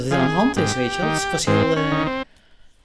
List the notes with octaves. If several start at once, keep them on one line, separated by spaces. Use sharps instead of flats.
F3 G#4
G#2 G4
D#3
G#2 C4
C#4
D#3
C4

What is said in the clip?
dat het aan de hand is, weet je wel. Dus ik was heel. eh,